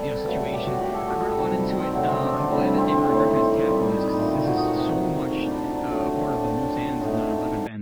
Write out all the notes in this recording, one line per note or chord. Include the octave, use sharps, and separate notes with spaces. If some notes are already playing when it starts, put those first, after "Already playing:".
Already playing: C3 G3 A4
A#2 F#3 A3
G4
F#4
A#2 A3 G4
A4
F#4
C3 D#3 G3
C4
C3 D#3 F#3 A3 F#4
C4
D4
A2 G3
C4
C4
A2 A3 C4
D#4
A#2 G3
D#4
A#2 A3
F#4
C3 D#3 A3
A#2 A3 D#4
D4
A2 F#3 A3
C4
D4
A#2 A3
A2 A3 D#4